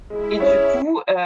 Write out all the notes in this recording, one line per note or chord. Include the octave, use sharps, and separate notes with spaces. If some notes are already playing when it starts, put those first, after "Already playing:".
G#3 E4
C#4 E4 G#4 C#5 E5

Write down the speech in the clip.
Et du coup,